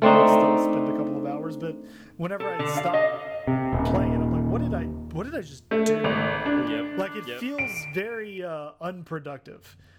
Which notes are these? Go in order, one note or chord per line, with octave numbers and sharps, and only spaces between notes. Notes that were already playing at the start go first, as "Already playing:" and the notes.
A3 C4 D4 D#4
A4
D3
F5
D#5
C3
D#1
A3
G#1
D4
D7